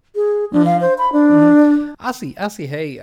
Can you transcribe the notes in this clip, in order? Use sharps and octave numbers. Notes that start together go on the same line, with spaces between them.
G#4
D4
F5
C5
B5
D4